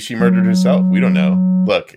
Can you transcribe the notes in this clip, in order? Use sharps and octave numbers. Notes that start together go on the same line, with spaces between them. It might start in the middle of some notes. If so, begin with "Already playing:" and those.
F#3